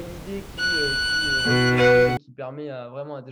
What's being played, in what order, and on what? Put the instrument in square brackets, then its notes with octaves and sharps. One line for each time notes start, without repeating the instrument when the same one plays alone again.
[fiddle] F#6
[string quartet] B2
[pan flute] B4 [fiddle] F#5